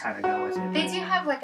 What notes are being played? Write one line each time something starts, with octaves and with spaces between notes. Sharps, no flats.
F#4
F#3